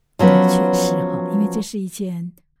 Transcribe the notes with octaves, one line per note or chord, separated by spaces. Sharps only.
F3 F#3 B3 C#4 B4